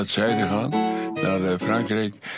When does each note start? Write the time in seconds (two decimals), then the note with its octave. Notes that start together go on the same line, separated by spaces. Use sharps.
0.28 C#3 F#5
0.72 F#3 A3 E4 F#5
1.16 D#3 D#5
1.61 F#3 C#4 E4 B4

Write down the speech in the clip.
het zuiden gaan. Naar uh, Frankrijk.